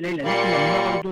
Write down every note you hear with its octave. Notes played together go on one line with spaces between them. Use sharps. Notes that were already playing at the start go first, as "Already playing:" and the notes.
A#2 G3 A#3 D5 C6 C#7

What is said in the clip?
ليلى نحن بنعرضه